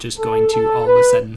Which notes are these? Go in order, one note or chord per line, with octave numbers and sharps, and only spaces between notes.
A4
A4
B4